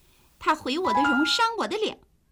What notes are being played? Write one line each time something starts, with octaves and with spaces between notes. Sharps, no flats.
B5
G#5
F6